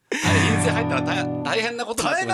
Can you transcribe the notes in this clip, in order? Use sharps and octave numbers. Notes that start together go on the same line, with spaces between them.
G2 B2 E3 B3 D4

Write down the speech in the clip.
あれ、印税入ったら大大変なことですよね。